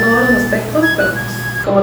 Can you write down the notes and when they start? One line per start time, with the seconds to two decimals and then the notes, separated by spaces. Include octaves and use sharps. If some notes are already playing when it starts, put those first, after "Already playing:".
Already playing: A6
0.83 G#6
0.98 F#6
1.15 G#6